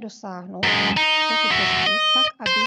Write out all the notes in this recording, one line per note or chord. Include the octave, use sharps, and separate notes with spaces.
F#2 G#3
D#4
F#4 E5
D#5
C5